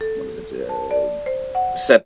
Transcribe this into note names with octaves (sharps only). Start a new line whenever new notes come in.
A4
A5
D5
C5
F#5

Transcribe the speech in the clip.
what is it? Uh, "Set